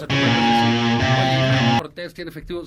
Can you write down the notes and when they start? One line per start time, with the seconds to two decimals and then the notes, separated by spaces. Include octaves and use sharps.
0.10 C#3
0.25 A#2
1.00 C3
1.52 C3
1.60 A#2